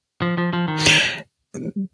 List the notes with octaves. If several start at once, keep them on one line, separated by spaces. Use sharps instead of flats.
F3
F3
F3
D#3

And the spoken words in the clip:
Mhm.